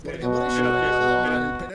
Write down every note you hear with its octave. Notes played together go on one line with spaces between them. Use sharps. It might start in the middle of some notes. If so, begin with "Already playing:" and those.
B2 F#4
B2